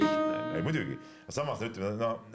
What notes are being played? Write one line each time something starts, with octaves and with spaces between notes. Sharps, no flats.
D#4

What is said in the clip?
lihtne. ei muidugi, samas ütleme, no